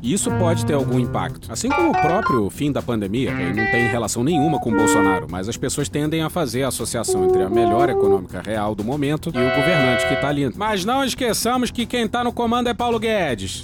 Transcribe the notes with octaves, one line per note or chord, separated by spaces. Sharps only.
A2 A#3
C3
C#4 D4 D6
F#4 D6
F#4
C6 F6
C3
G4
F#5
D4 A#4
F#4
F4
G4
F#4 C5 E5 F#5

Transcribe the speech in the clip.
e isso pode ter algum impacto. Assim como o próprio fim da pandemia, que aí não tem relação nenhuma com o Bolsonaro, mas as pessoas tendem a fazer a associação entre a melhora econômica real do momento e o governante que tá ali. Mas não esqueçamos que quem tá no comando é Paulo Guedes.